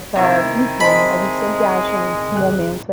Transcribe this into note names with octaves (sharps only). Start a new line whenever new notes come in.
C3 D#3 E4
G#3 C5 D#5 A5 B5
D#2 G#4 F#6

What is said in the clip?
que está, enfim, a gente sempre acha um, um, momento